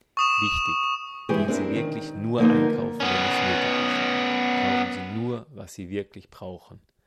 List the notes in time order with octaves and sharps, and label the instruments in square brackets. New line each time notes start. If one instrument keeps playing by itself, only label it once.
[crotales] C#6 D#6 E7
[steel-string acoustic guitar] E3 G#3 E4 G4 G#4
C4 D4 A#4
D#3
D3 F3 A#3 B3 D#4 A#4
[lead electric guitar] B3 C#4